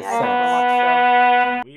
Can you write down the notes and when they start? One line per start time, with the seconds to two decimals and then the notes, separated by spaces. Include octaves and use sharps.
0.11 A#3
0.22 B3
1.45 B3